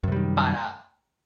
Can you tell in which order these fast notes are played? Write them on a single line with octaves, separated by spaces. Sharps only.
F#2 C3 G3 D#3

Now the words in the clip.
para